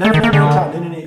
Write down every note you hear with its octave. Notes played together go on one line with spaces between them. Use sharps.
A3
D#3
A#3
D3